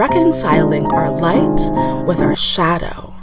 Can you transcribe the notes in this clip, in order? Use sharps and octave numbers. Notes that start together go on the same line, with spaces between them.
C3 A#5
D#3 G#3 D4 F4
A#5
C3 G#5
D#3 G#3 D4 F4
C3 A#5
D#3 G#3 D4 F4